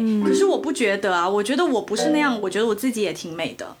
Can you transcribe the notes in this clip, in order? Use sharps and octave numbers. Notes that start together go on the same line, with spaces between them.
C#4 D#4 E4 G4
F3 B3 A#4 B4 D5 F#5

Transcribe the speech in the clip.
嗯，可是我不觉得啊，我觉得我不是那样，我觉得我自己也挺美的。